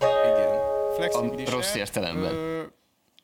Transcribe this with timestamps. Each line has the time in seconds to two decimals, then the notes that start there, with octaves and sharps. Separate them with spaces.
0.01 D#4 G#4 C#5 D#5